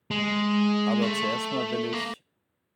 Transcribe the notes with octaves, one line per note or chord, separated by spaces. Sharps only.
G#3
A3
A#3